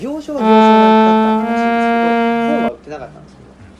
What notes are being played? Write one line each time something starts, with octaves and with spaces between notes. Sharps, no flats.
A3
A#3